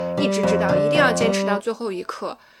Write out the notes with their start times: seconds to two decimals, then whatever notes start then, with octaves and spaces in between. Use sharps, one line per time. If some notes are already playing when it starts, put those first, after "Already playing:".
Already playing: F2
0.17 G3
0.43 F2
0.69 D3
0.95 F2
1.20 G3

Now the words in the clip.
一直知道一定要坚持到最后一刻，